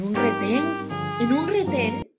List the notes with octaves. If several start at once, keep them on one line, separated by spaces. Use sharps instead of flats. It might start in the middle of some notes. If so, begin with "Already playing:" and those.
G#2 G3 C4 D#4 G4 A#4
G4
G2 D3 F3 G#4
G2 F3 A#3 A#4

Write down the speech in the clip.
un retén en un retén